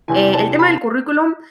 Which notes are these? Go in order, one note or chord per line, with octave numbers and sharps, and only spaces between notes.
E2 C3 E3 G#5
A5
B5